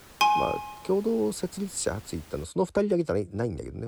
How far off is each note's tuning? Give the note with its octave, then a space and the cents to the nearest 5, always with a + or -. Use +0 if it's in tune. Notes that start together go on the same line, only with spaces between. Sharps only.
G#5 +10 C6 +30